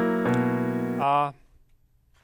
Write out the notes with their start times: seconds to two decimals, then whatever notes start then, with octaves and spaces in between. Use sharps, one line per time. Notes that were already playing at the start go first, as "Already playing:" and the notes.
Already playing: F#3 A#3 E4
0.25 B2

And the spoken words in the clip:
Uh,